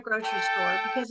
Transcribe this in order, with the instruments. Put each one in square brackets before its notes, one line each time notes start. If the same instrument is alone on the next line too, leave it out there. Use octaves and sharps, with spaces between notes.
[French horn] A4 [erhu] G5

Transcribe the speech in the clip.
grocery store because